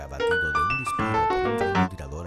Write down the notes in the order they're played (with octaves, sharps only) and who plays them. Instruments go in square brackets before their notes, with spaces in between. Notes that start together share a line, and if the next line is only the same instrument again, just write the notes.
[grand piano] A#4
F#6
D6
E7
D6
A2
A4
F#4
A#3
G4
F#2